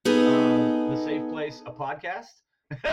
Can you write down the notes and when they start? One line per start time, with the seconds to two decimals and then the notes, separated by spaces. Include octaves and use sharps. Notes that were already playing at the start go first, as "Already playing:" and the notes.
0.05 B3 D#4 G#4 A4